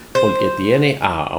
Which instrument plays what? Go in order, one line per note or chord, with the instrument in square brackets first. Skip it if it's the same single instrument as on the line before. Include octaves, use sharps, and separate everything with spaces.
[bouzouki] C5